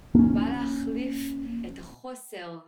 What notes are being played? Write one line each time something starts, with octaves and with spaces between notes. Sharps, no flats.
A#3 C#4